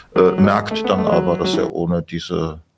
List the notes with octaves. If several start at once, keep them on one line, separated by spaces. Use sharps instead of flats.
F#3
F#3
G#3
A3
B3
A3
G#3
F#3
F#3
E3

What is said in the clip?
merkt dann aber, dass er ohne diese